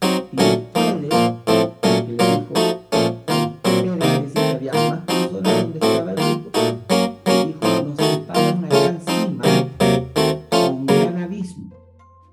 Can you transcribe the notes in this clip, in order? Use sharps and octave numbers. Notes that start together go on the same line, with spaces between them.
F#3 C4 D#4 F#4
A#2 F#3 A3 C#4 F#4
F3 A#3 D#4
A#2 F3 A#3 F4
A2 F3 A3 C4
A#2 F#3 A3 C#4
A#2 F#3 A#3 F4
F3 A3 D#4 F#4
A#2 F3 A3 C#4
D#3 A#3 F4
A#2 F#3 C4 F#4
C3 D#3 A#3 D#4
D#3 A3 C4
D#3 A#3 F4
F3 C4 D#4 F#4
A#2 F#3 A3 D#4
A2 A3 C4 F#4
D#3 A#3 F4
A#2 A3 D#4 F#4
F#3 A#3 C#4 F#4
F#3 A#3 C#4 F#4
A2 F3 C4 D#4
D#3 A3 D#4 F#4
D#3 A#3 F4
C#3 A3 C#4 F4
F3 C4 D#4
C3 D#3 F#3 A#3 C#4
C3 F#3 A#3
D#3 A3 C4 F#4
F3 A3 C#4 F4
C#3 F#3 A#3